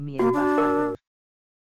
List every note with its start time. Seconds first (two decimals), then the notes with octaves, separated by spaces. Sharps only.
0.19 A#3 F#4
0.34 D4
0.58 A#4